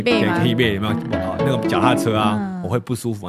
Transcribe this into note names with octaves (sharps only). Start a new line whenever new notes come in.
G2 C#4 E4
E3 A#3
F2
E3 A#3
F2 C#4 E4
E3 A#3 A4 C#5
G2 E4
F4
C#4 E4
D3 G3
G2